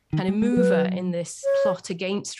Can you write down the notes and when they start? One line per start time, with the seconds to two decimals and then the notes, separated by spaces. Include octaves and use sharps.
0.13 D#3
0.28 G#3
0.42 G#3
0.52 G#4
0.56 F#3 B4
1.44 C#5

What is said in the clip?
kind of mover in this plot against